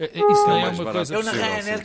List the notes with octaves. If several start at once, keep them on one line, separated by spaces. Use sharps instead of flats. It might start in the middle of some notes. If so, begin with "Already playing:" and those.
G#4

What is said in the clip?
isso É o não é uma coisa Eu na Ryanair sim.